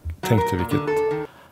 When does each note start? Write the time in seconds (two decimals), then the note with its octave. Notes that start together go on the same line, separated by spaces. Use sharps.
0.23 F#3
0.38 A#4
0.59 A#2
0.71 D3
0.87 A4
1.11 D#3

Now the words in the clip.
tänk dig vilket